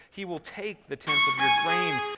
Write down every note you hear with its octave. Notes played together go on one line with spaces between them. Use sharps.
C#6
G#5
G#4